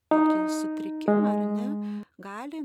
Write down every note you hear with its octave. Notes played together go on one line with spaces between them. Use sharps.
D#4
G#3